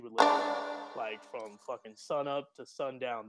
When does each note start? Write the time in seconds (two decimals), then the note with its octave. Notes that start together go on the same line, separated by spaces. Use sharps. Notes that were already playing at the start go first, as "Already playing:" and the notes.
0.18 G#3 D4 D5